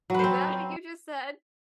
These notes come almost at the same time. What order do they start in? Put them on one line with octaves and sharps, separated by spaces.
F#3 B4 C5 C4